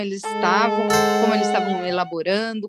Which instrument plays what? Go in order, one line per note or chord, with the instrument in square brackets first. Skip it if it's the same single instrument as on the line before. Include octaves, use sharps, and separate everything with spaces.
[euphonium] G#3 [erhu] A4
[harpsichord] A4 C5 [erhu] F#5